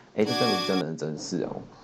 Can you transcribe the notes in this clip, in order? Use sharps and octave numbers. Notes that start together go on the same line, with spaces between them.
D4 F#4 D6 G#6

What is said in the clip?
哎，这真的是真人真事哦，